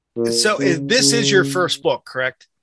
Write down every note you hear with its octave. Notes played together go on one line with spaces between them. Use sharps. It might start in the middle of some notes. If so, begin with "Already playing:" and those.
A#2
C#3
C#3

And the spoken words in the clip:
So, uh, this is your first book, correct?